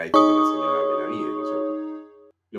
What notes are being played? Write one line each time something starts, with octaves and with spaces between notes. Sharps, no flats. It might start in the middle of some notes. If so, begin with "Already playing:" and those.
D#4 G#4 C#5 C#6 D#6